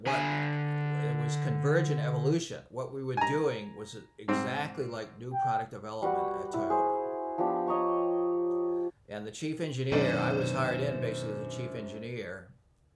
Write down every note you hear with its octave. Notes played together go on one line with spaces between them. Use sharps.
D3 G#5
G#5 A#5
G#2 C4
G5
G3 F#4 B4 F#5
E4
G#4 C5
F3 B3 D4 G4
C#5 D#5 A#5 C#6
F#2 B2 D#3 D4 B4 C5 D5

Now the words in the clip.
what it was convergent evolution. What we were doing was exactly like new product development at Toyota. And the chief engineer, I was hired in basically as a chief engineer.